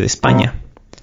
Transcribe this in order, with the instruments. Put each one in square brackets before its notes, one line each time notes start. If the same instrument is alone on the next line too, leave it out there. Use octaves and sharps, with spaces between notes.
[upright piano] C3 G3 C4 A#5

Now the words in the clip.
de España.